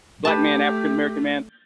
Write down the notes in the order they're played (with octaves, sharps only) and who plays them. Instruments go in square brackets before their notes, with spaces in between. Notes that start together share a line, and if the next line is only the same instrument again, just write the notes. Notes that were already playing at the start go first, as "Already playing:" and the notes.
[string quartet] A3 [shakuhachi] G4 [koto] B4 A5